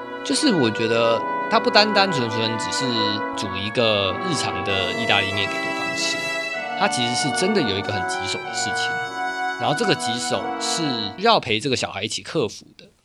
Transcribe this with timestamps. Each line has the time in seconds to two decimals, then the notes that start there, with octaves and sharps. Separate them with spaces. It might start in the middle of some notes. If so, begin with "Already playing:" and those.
Already playing: B2 C#4 E4 B4
0.26 D3 G3 A#3
0.89 C#3 E3 G3 B3 D4 B4
1.52 A#2 G3 C#4 E4
2.15 E3 B3 D4
2.78 E3 A#3 C#4 E4
3.41 A#2 A#3 C#4 C#5
4.04 A#2 G3 B3 E4
4.67 C#3 E3 A#3 E5
5.29 E3 G3 C#4 E4
5.93 C#3 E3 G3 C#4 E4
6.55 D3 A#3 D4 F#5
7.18 B2 A#3 D4
7.81 F#3 C#4 E4 F#5
8.13 G5
8.44 A#2 A#3 E4 F#5
9.07 F#3 C#4 E4
9.70 E3 B3 E4
10.33 E3 A#3 C#4 E4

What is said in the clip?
就是我觉得他不单单纯纯只是煮一个日常的意大利面给对方吃。他其实是真的有一个很棘手的事情，然后这个棘手是要陪这个小孩一起克服的。